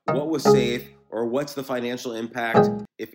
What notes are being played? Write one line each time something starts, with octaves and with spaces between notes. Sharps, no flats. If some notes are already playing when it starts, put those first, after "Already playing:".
D#3 D#4
C#2 G#4
B1 A#2 E3 G#3 G5 D#6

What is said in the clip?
what was safe or what's the financial impact if,